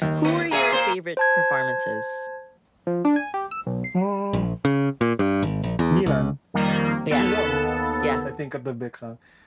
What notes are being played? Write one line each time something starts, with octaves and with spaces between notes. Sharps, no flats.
D#2
A#3
A#2 G#4 E5 A#5
A#2 C5
C5 A5 G#6
F3
D4
G#5
G4
E6
B1
C7
A#1
C#3
A#2
G2
G#1
A#1
E2
C#2
F2 D#3 G3 A#3
D#2 B3 A4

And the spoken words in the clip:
Who were your favorite performances? Um Miran. Yeah. who won? Yeah. I think at the Baeksang.